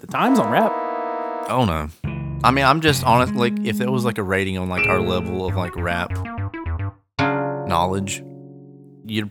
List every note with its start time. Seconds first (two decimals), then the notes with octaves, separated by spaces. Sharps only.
0.25 A#3 B3 D#4 E4
2.04 C#2 E3
2.87 F1 F#2 C3
3.27 G#3
4.77 C#2 A2 A3 G#4 D7 E7
5.48 G2
5.65 F#4
5.78 F2
5.91 A#3
6.10 F#2
6.25 A#3
6.38 G2
6.54 E4
6.66 E2
6.79 G2
7.19 C#3 F#3 D4 F4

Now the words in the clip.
the times on rap. Oh no. I mean, I'm just honest. Like, if there was like a rating on like our level of like rap knowledge, you'd